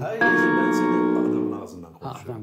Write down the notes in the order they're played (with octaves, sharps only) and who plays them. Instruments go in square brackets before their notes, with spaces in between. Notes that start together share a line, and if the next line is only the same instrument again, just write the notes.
[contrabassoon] B1 [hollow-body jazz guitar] A#3 F4 [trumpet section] A#4 C#6 [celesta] G#6